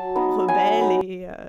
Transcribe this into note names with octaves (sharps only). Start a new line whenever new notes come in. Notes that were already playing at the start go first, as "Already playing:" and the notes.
Already playing: F#3 A5
B3 D#4
F#3 G#5
B3 D#4